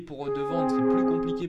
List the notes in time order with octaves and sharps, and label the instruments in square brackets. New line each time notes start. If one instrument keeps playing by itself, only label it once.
[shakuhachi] G#4
[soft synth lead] C4